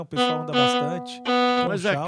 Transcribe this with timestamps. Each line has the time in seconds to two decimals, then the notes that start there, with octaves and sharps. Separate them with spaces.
0.16 B3
0.53 B3
1.26 B3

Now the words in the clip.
O pessoal anda bastante. Mas Conchal.